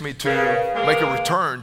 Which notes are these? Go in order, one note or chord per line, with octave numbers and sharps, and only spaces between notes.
C#3 A#4 B4 F5
G#3 A#3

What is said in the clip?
me to make a return